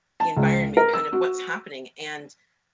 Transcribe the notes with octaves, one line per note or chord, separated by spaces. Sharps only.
A5
C#2
A#4
E6
F#4